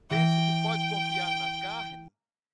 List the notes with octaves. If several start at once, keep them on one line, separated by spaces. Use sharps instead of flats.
E3 G5 A#6